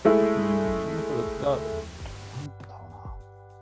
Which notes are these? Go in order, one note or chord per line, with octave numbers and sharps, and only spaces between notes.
G#3 A3 E4